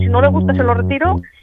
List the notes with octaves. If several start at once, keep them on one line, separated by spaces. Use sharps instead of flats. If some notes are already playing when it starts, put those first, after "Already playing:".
Already playing: F#2
F2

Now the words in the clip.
Si no le gusta, se lo retiro.